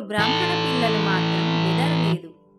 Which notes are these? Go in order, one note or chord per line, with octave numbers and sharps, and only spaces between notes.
E3 A4